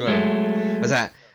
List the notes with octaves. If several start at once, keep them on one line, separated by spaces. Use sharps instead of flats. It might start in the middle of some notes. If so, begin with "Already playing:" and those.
F#3 G#3 A3